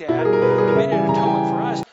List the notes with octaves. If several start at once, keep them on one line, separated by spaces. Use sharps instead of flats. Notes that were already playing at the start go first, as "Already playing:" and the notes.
B2 E4
A#4
G3 G#4
A#4
B2 B4
A#4
G3 G#4
A#4
C#3 E5
E3 G3 G#5
C#3 A#5
G#5
E3 G5